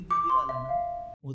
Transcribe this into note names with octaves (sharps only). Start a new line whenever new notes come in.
D6
C6
E5
F5